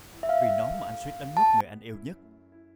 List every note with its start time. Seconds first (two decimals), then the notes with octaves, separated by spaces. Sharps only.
0.23 E5
0.29 F5
1.37 A5